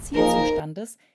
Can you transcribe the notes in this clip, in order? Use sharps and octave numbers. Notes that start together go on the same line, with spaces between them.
F3 A#3 D#4 G#4 A#4